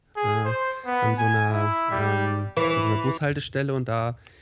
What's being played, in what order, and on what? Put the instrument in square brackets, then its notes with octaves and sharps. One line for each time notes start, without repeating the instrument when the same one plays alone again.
[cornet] G#4
C5
B3
G#5
E4
G3
[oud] E3